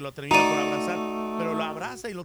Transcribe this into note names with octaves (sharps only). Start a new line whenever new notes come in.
A3 D#4 F#4 D5 A#5 D#7